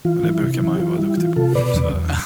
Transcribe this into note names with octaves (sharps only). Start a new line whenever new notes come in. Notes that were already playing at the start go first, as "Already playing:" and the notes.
E3 F4
E3
E4
C3
E4
E3
G4
E3 F4
G3 E4
E3 F4
C3 F4 A4
B2 B4 D5
E2
E2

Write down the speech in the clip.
Och det brukar man ju vara duktig på. Så